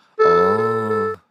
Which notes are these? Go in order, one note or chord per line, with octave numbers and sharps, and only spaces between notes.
A4
A4
A4